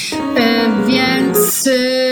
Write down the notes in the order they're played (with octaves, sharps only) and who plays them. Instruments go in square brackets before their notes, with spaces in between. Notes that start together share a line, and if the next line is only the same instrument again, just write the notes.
[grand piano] D#4
C#4
B3
A#3
G#3
G#3
F3
F#3
F3
[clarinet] G#4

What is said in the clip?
e, więc